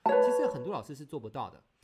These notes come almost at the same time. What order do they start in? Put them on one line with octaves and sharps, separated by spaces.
A5 C#5 B4